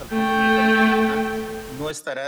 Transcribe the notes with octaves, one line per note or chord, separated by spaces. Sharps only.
A3 G5